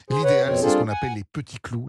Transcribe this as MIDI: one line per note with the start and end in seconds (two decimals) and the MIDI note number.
0.10 0.22 68
0.10 0.22 72
0.23 0.42 71
0.23 0.42 73
0.23 0.42 78
0.44 0.60 41
0.44 0.60 47
0.44 0.60 60
0.44 0.60 73
0.62 0.82 55
0.62 0.82 60
0.62 0.82 62
0.62 0.82 65
0.62 0.82 68
0.62 0.82 69
0.90 1.13 78
0.90 1.13 80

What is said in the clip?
L'idéal, c'est ce qu'on appelle les petits clous.